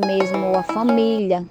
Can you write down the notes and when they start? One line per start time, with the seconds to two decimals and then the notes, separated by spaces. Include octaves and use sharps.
0.03 G#5
0.20 C#5
0.34 E3
0.54 G#5
0.69 E4
0.89 C#4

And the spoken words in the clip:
mesmo, ou a família,